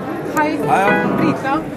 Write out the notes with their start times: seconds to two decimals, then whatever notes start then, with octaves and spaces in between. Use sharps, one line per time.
0.63 A4
0.87 E3 G3 G#3 B4 G#5
1.04 C#3 F#3 B3